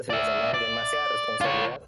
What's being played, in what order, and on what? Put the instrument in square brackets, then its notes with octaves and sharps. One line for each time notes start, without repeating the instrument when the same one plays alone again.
[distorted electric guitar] D5 E5
D5
F4 C#5